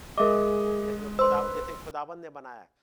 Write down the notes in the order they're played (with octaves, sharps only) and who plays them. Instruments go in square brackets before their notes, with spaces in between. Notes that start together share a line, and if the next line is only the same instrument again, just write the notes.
[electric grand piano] G#3 D#5 [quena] G#4 [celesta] A#4 E5 D6
[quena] B4 [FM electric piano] C5 [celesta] C6 E6